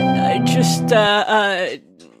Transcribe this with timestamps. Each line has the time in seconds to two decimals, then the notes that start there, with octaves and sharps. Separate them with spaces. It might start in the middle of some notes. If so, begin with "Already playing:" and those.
Already playing: B2 F#3 C4 G5
0.33 C3 E3 B3